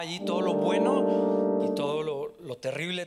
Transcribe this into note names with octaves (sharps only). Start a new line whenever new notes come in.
G3 A3 A#3 D4 D#4 G4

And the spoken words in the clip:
allí, todo lo bueno y todo lo terrible